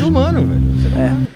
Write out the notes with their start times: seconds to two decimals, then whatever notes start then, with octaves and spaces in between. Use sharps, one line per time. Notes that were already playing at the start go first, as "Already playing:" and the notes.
Already playing: E3
0.09 F2
0.31 C3
0.53 C2
0.74 C2
0.96 C3